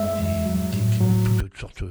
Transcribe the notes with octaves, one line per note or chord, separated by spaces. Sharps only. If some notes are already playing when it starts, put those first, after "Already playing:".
Already playing: F#2 G#3 E5
E2
F#3
A2
F#3